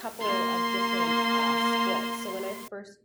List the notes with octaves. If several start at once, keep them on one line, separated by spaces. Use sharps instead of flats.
A#3 C6